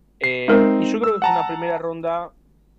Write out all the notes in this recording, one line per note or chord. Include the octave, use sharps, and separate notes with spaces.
C7
G#3 C4 D#4 A#4
E6
F#5 A5 A#5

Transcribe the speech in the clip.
Eh, y yo creo que es una primera ronda